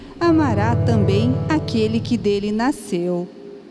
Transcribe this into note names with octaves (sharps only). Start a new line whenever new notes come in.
F#2 A2 D3 E3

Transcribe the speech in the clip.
amará também aquele que dele nasceu.